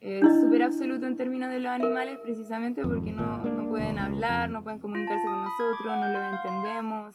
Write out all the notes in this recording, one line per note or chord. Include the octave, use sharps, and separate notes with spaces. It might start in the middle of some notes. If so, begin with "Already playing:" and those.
D4 E4 D#5
A#4 E5
G#1 F2
G#1 A#2
A#3 D4
E1 D2
C#2
F2
F4
A5
D#6
B5
G#6
D6
F#5
G6
C6
F5
C6
G#6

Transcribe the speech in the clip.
Es súper absoluto en términos de los animales precisamente porque no, no pueden hablar, no pueden comunicarse con nosotros, no lo entendemos,